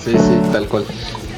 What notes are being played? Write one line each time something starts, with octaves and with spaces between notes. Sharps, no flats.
D3 F#3 A3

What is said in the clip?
Sí, sí, tal cual.